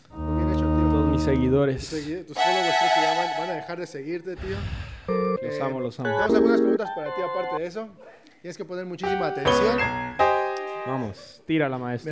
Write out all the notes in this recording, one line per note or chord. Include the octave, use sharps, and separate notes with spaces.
D#2 D#4
E5 F#5 G#5 A5
F#3 A4 A#4 C5 D6
C5
G#4 C#5 G#5 A5 B5 F#6
A#3 C#4 E4 G4 G#4 A#4
G5 A5
C5 F#5 A5 C6
G4 F#5
C#2 B3 C#5 B5 C#6 G7
B1 A#5 G#6 C7 E7
G4 C5 D#5 G#5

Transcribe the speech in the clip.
muy bien hecho, tío. Todos mis seguidores. segui- Tus followers creo que ya van, van a dejar de seguirte, tío. Los Eh, amo, los amo. Tenemos algunas preguntas para ti aparte de eso. Tienes que poner muchísima atención. Vamos, tírala, maestro.